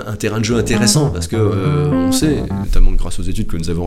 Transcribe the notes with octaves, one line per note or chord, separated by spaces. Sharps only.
A#1
G#3
D3
E2
G#2
D3
C4
B1
G2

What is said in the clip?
terrain de jeu intéressant, parce que on sait, notamment grâce aux études que nous avons